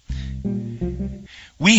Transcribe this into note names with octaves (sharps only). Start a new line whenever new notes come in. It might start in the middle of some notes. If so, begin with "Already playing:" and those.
C2
A#2 G3
C2 F3
G3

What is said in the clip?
We